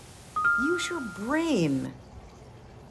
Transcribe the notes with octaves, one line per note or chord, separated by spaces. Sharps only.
D#6
F6